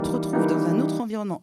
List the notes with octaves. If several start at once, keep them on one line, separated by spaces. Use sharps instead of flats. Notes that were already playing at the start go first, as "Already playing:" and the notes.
Already playing: E3 G3 A#3 D#4
E3 G3 A#3 D#4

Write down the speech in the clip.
te retrouves dans un autre environnement.